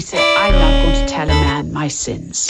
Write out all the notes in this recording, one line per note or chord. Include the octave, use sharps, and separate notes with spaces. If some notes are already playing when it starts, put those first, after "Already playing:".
E4 D5
D#1 C#4
D#2 A4 B5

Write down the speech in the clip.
say, I'm not going to tell a man my sins.